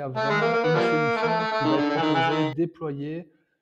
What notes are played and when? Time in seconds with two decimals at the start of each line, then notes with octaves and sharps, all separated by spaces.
0.17 A3
0.30 G#3
0.42 A#3
0.54 A#3
0.64 B3
0.75 F3 G3 A#3
1.16 A3
1.22 A#3
1.27 A3
1.40 A3
1.52 A3
1.64 D#3
1.77 D3
1.90 D3
1.97 E3
2.02 D#3
2.15 E3
2.30 D#3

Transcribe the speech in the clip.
a vraiment une solution qui va être proposée, déployée.